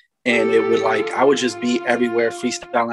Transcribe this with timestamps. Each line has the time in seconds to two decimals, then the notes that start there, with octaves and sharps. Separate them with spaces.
0.28 G4 A4
1.00 F4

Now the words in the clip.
and it would like I would just be everywhere freestyling.